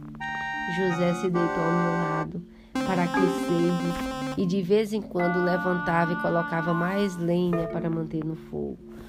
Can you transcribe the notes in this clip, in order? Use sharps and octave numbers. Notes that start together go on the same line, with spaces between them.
G5 A#5
C#4 F#5 D#6
D4 G4 C5 F#5
C4
C#4 G4
D4 F5
C6
A4 E5